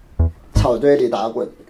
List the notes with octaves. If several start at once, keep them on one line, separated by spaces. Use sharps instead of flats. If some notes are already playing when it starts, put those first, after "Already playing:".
E2
G#1 G#2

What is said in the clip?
草堆里打滚。